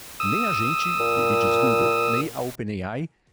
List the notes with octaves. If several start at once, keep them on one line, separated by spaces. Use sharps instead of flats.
D#6 E6
A#2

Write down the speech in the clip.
nem a gente, ele diz Google, nem a OpenAI